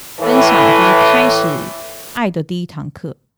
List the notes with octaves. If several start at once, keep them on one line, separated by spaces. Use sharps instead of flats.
A2 E3